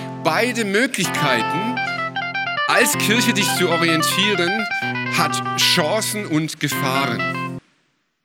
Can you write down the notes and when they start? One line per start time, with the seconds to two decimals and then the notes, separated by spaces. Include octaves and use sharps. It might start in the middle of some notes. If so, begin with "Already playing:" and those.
Already playing: C3 F3 A3
1.04 C3 F3 B3
1.16 D4
1.28 A4
1.40 A4
1.77 G5
1.87 F5
1.98 E5
2.16 G5
2.22 F5
2.35 G5
2.47 F5
2.57 D5
2.69 G4
2.82 D4
2.93 C3 F3 C5
3.16 B4
3.41 B4
3.48 G5
3.57 F5
3.72 E5
3.88 E5
4.00 D5
4.12 C5
4.23 B4
4.35 F5
4.47 G5
4.59 F5
4.71 G5
4.82 B2 G5
4.95 B4
5.06 C5
5.18 G4
5.30 G4
5.45 G4
5.61 B4
6.72 C3 F3 C5
6.95 F5
7.19 E5
7.34 C5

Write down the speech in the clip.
beide Möglichkeiten, als Kirche dich zu orientieren, hat Chancen und Gefahren.